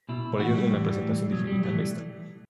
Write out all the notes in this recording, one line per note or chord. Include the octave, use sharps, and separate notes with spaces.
B2 E4
A2 E3 F#4
G3
A2 E3
A2 E3
B2 F#3
G3
A2 E3 A3